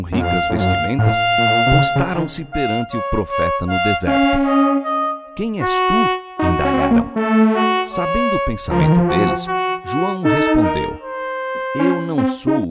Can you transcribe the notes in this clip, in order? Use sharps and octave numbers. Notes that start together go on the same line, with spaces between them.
F#2
F2 F5
A2
F#2 F5
A2 F5
A#2
A2
A#2
C3
C#3
C#3
D#3
F5
C#5
C#5
F5
C#4 F5
D#5
D#5
F#4
D#4 F#4
C#4
C4
C#4
A#3
A3 A4
F#4
C#5
F3 A#4
D#3
F3
F#4
F#4
F#4
D#4 A4
A#4
C5
C#4
C4
D#4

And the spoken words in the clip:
ricas vestimentas postaram-se perante o profeta no deserto. Quem és tu? indagaram. Sabendo o pensamento deles, João respondeu: Eu não sou